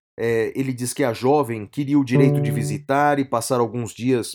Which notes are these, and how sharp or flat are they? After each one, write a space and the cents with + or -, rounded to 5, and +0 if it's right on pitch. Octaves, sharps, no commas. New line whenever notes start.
D3 -25 F#4 +0